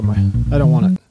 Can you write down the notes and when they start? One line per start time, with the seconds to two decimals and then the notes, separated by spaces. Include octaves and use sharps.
0.04 G#2
0.16 G2
0.34 A#1
0.46 A#1
0.63 D#3
0.81 F#3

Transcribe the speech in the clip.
my. I don't want it.